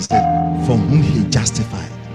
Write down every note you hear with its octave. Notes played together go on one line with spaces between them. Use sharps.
E2 D3 F5 F#5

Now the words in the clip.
He said, From whom he justified,